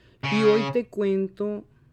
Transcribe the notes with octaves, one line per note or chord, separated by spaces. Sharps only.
C#3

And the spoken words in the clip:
y hoy te cuento